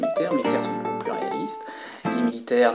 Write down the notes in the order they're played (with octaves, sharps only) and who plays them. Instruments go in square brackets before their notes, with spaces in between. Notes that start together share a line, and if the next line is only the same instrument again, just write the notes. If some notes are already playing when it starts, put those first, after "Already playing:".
[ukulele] E5
D5
C5
[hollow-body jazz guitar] A#2 G3 D4 [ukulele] A#4
[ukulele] A4
A4
A#4
A4
G4
A4
[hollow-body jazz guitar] F3 A3 C4 E4